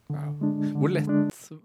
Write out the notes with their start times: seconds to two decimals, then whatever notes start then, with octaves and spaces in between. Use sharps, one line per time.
0.10 D3
0.41 G#3 D4
0.75 D3
1.07 G#3 D4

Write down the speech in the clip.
Ja. Hvor lett